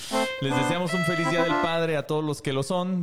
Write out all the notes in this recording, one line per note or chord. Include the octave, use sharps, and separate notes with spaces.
A3 C4 C5
B3 D4 C5
E5
C4 E4
C4 E4
D4 F4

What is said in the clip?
Les deseamos un feliz Día del Padre a todos los que lo son.